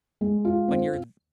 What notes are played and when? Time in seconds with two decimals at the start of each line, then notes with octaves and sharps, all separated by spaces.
0.21 G#3
0.45 F4
0.68 C4